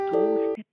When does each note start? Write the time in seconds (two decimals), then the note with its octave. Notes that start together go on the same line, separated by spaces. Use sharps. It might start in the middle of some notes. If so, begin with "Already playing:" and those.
Already playing: G4
0.12 E4 A4 D5